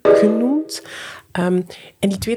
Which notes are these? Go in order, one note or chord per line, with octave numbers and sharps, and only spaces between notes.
E4 G4 G#4 B4 D5 D#5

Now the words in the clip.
genoemd. Um, en die twee,